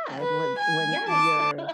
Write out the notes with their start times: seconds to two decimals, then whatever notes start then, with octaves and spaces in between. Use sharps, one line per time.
0.20 B4
0.59 G#5
1.08 A5 D6